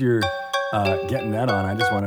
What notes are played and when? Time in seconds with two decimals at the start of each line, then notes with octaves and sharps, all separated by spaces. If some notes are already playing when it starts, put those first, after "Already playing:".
0.22 C#5 G5 C#6 G6
0.54 C#5 G5 C#6 G6
0.85 G4 C#5 G5
1.16 G4 C#5 G5
1.48 B4 F#5 C#6 F#6
1.80 B4 F#5 C#6 F#6